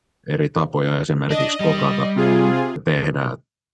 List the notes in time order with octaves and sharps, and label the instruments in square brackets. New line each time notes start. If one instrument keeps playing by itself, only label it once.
[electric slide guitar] D4 [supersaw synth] D#5
[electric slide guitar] G3
[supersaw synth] C3 F4 G#4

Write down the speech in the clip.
eri tapoja esimerkiksi kokata ja tehdä.